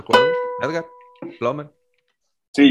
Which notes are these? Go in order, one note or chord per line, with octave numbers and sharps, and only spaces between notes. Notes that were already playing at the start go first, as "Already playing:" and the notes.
B4 B5